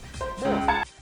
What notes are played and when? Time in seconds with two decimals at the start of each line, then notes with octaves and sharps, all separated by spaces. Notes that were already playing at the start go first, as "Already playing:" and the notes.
0.21 C5
0.45 C#2
0.68 F5 A5 G#6 C#7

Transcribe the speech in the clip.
Bom,